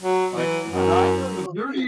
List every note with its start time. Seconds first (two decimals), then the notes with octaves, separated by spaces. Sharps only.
0.02 F#3
0.36 E3
0.70 F#2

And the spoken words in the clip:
Like, No, I totally as believe you.